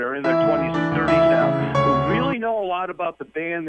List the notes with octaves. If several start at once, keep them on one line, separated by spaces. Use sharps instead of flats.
E3 E4 E5
D2
E3
E3 D4 D5
D2
E3 E4 E5
E3
C#3
D2
D2 C#5 C#6
D2
E3